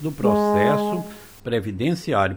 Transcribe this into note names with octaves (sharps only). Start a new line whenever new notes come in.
G#3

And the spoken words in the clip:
do processo previdenciário.